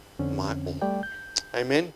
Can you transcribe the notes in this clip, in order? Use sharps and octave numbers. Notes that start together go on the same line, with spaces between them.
F2 D3 C4 C#4
G3 A3 D5 G5
G6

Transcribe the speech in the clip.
my all. Amen.